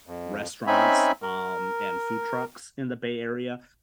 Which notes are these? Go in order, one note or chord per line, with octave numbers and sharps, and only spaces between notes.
F2
C4 C#4 D#4 E5 G#5 B5
A#4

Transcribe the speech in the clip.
restaurants um, and food trucks in the Bay Area.